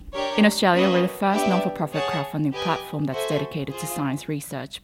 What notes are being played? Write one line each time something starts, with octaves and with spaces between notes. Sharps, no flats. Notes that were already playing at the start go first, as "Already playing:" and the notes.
D4 G4 A#4 C#5
A#3 C#4 F#4 B4 D#5
B3 D4 G4 B4 E5
G#4 C#5 F#5 A5
G4 B4 D#5 G#5
F#4 A4 C5 E5 G#5
F4 G#4 C5